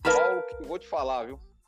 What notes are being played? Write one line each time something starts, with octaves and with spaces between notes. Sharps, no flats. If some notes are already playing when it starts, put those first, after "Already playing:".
A#4 B4 F5 A5 B5